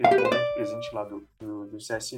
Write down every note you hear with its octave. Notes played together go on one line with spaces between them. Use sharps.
F5
G4
B4
C5
D5